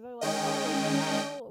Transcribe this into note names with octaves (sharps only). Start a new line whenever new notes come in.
D#3 G#3 C#4 D#5 G5